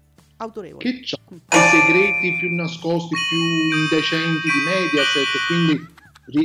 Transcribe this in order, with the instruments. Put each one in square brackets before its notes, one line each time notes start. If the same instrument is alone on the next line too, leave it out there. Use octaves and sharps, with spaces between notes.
[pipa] C#3 F3 D5 [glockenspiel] D7 D#7
[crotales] C#6 A#6 D#7 F#7
D#6 G6 D7
C#6 G6 B6 D7 D#7
D6 F#6 A#6 D7 F#7 G7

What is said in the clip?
Autorevole. che c'ha i segreti più nascosti, più indecenti di Mediaset, e quindi